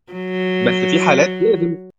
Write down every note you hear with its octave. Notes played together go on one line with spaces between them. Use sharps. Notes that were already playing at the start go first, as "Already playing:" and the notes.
F#3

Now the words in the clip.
بس في حالات لازم